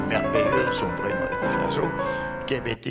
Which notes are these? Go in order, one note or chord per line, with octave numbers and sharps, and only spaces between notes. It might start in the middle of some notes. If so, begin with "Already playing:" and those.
Already playing: F2 D3 G3
E5
C#5
D5
C#5
B4
C5
B4
A#4
B4
B4
C5
C5
B4
E2 C#3 E3 G3 C5
B4
A#4
A4
B4
C#5
C5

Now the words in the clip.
merveilleux, son vrai nom était Chazot, qui avait été